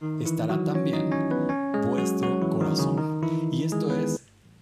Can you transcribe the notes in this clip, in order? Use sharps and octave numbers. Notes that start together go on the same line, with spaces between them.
D#3 D#4
E3 E4
F#3 F#4
C#4 C#5
D#4 D#5
C#4 C#5
B3 B4
C#4 C#5
G#3 G#4
F#3 F#4
F#3 F#4
E3 E4
D#3 D#4
C#3 C#4
D#3 D#4
E3 E4
G#3 G#4
B3 B4